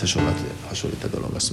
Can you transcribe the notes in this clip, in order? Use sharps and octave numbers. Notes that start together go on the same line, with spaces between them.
F#2 D3 D4